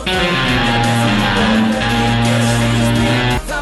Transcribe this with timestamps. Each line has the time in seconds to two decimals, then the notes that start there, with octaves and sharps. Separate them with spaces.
0.07 F#3
0.19 F3
0.32 C3
0.45 B2
0.57 A#2
1.07 G#2
1.23 G2
1.40 A2
1.81 A#2
3.06 B2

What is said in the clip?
Κι αν έρθουν πόλεμοι και σεισμοί Θα